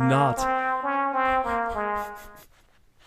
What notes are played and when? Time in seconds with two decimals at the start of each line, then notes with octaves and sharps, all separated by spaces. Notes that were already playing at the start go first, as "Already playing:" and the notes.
Already playing: A#3
0.37 C4
0.83 C#4
1.13 C4
1.44 A#3
1.74 G#3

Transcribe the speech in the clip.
Naht.